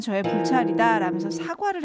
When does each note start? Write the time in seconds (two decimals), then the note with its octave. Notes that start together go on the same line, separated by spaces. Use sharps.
0.24 E3 F3 A#3 D#4